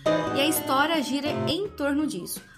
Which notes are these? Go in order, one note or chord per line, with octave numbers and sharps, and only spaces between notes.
E3 D#4 G#4 C5 D5 D#5
F#4
D4
A2 C3 F4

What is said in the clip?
E a história gira em torno disso.